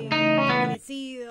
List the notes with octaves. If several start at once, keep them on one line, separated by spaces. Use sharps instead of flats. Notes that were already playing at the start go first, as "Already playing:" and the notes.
Already playing: C#3 E3 A3
D#4
C#4
B3